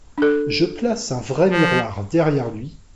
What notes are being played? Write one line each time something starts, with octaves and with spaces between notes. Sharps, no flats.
D4 A4
F3